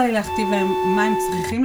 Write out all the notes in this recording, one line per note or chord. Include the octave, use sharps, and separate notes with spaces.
F#4 A5